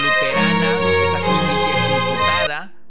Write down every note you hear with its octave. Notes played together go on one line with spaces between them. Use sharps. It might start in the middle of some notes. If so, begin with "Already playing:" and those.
Already playing: C5 D#5
G#2 F3 A#4 C#5
F#2 F3 A#4 C#5
F2 D#3 F#3 G#4 C5
A#2 F3
F2 C5 D#5